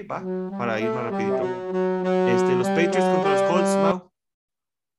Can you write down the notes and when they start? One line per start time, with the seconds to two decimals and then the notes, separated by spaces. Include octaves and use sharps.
0.19 F#3
0.49 G3
0.79 A3
1.09 G3
1.40 F#3
1.71 F#3
2.01 F#3
2.62 G3
2.92 F#3
3.22 G3
3.52 G3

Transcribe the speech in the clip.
Va, para ir más rapidito. Vale. Este, los Patriots contra los Colts, Mau.